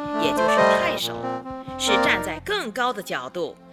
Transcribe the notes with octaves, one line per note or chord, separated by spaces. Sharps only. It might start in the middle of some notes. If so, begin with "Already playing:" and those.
Already playing: D4
A3
A3 C5
D5
G3 C5 D#5
A#2
A#2
C4
C4
C4
A#3 A#4 D5
D#4